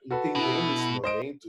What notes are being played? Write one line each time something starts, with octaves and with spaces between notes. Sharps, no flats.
F#4 A4 B4
B2 E4
C5 D#5 D7